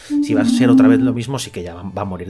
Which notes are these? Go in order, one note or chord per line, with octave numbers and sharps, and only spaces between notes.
D4
D4
C4
A#3
C4